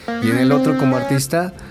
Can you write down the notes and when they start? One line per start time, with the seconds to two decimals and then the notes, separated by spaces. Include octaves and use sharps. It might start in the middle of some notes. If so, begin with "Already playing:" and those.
0.08 A#3
0.22 B3
0.32 C#4
0.37 C4
0.51 C4
0.92 C#4